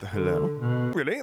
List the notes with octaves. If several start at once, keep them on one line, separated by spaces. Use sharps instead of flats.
D3
B2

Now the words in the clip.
the hello. Really?